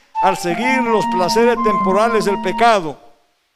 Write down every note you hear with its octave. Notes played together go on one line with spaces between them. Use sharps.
A5
G5
A3 F5
A5
A#3
A#5
A3 A#5
A#3
A3
A#3
A#3 C6
A3
G3
A3
A#5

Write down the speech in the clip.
al seguir los placeres temporales del pecado